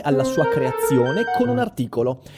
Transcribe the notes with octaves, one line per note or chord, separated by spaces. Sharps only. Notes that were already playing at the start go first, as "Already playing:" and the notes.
C4
G6
A#4
A4
A#4
G6
F#5
A#2